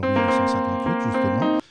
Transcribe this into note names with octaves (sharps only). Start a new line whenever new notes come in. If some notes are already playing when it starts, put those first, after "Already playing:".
C4
A#3
C4
A#3
C4
D#4